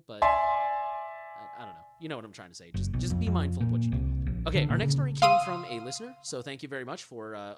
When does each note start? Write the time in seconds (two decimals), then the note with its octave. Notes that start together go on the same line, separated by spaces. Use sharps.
0.22 D5 E5 G#5 C6
2.74 F#1
2.94 B1
3.10 F2
3.27 F2
3.60 A#2
3.92 C2
4.27 A#1
4.55 D3
4.70 A#2
4.82 C#3
5.22 F5 C6 D#6 E6 D#7